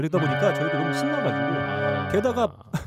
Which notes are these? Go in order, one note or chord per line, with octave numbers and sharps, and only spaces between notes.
C#3 D5 F#5 G6